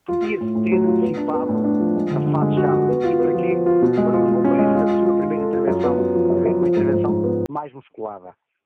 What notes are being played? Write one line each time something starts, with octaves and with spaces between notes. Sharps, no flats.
F4
F4
A2
A2
F#3
F4
B3
D4
B3
A2
D4
F3
G#3
D3
D3
G#3
F#4
F#4
B3
F4
B3
F3
F3
F4
B2
G#3
F4
G#3
C#4
G#3
F4
F4
F4
F4
A4
F4
F#2
B3
F#2
F3
F#2
F#2
F3
G#2
G#2
G#2
B3